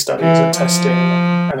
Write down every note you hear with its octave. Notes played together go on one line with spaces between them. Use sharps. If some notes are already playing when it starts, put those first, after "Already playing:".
E3
F3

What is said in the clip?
studies and testing and, and